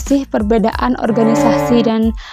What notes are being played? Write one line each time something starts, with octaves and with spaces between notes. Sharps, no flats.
D3 C#4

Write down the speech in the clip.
sih perbedaan organisasi dan